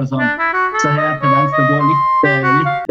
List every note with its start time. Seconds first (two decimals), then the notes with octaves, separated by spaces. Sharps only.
0.19 D4
0.39 E4
0.53 F#4
0.73 A4
0.97 D#5
1.22 C#5
1.53 D#5
1.79 C6
2.24 G4
2.43 F#4
2.65 F5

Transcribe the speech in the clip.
og sånn. Så har jeg tendens til å gå litt, litt